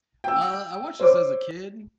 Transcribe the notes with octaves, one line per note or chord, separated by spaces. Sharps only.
G5 E6
C5 C#5 D6